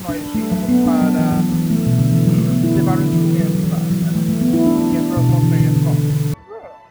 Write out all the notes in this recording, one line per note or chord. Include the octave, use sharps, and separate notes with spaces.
D4
A3
F#3
B3
D4
F#3
E3
F#3
E3
A3
B2
D3
E3
F#3
A3
B3
E4
D3
D3
E3
F#3
F#3
E3
F#3
E3
A3
A3
B3
E4
D4
E4
D4
B2
D3
E3
D3
D3
D3
D3